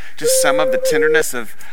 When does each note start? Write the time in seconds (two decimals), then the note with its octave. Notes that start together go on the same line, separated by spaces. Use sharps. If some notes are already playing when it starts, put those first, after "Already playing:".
0.24 A#4
0.29 C5
0.82 C5
0.91 A#4